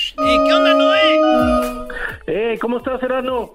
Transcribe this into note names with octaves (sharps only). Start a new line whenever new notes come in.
C#4 D#5
D#4
F#5
B3 F5
D#5